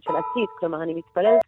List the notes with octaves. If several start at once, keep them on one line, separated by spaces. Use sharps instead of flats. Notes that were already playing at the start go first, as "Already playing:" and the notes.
A4 A#4 A5 B5 E6
A#4 C#5 E5 F#5 B5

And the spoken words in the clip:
של עתיד, כלומר אני מתפללת